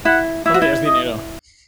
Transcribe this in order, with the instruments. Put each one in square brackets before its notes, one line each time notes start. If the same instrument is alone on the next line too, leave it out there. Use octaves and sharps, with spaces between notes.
[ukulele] E4 [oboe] F#5
[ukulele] E4 [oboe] E5
[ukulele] F#4
E4
[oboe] D#5